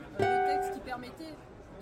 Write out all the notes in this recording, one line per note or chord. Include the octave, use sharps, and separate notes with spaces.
G4 F#5